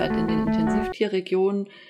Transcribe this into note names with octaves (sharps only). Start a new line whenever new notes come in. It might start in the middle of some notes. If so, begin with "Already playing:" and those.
Already playing: F#4
A3
A3
A3
F#4